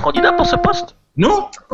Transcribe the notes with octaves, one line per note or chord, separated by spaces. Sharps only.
F4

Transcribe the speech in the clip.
candidat pour ce poste? Non.